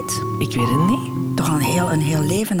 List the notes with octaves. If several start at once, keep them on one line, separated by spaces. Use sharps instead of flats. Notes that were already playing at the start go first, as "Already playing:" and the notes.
Already playing: A2 F#3 C#6
A2 F#3
C#6
C3 F3 C6
C3 F3
A2 F#3 A#5
A2 F#3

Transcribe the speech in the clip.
niet? Ik weet het niet. Toch al een heel, een heel leven